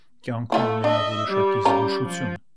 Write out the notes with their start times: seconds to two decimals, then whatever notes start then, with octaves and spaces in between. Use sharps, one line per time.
0.52 A3 E4 F4 E5
0.84 D4 D#5 E5
1.28 G3
1.65 G3 C#4 F4 A#5
2.05 F3